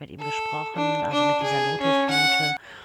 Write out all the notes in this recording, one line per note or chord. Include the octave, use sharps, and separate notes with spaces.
A4
D4
D4
G#4
C#4
F#5